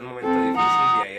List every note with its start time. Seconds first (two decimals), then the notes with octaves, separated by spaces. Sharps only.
0.23 C4 A4
0.57 F#5 A#5 D#6